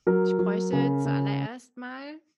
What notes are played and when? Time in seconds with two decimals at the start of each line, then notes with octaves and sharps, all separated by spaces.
0.07 F#3 A#4
0.39 F#3
0.73 C#3
1.05 C#3